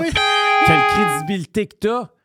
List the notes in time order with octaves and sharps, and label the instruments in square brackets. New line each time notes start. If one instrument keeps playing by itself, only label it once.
[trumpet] G#4 [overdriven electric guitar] G5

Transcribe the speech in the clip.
Oui. Quelle crédibilité que tu as.